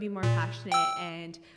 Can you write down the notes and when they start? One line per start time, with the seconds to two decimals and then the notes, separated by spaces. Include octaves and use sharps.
0.23 A#2
0.72 G5 E6